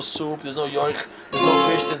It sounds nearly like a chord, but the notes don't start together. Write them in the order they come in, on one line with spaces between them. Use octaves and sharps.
C#5 F5 F4 C#4 A4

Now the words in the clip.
soup, there's no yorch, there's no fish, there's